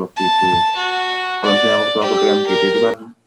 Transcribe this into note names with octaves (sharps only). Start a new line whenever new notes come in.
A5
F#4
D5
G4
A#4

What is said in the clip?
waktu itu ya. Kalau misalnya waktu aku PKMGT itu kan